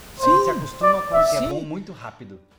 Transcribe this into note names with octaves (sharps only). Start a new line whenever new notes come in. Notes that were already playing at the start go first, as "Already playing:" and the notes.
C5
D5
E5